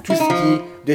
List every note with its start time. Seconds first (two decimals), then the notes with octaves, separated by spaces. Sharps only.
0.10 E4
0.20 D#4
0.30 F3